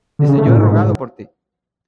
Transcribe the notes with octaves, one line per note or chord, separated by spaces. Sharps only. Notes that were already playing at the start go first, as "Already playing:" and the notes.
D3
C#3
A3
A#2
G#2